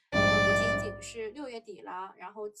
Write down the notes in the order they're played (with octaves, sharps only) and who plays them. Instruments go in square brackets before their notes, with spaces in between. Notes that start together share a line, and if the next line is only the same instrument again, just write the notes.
[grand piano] A#1 G#2 G3 [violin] D5